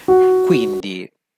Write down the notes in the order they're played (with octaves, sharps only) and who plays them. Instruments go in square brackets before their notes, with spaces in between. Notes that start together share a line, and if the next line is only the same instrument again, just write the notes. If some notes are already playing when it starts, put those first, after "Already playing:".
[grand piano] F#4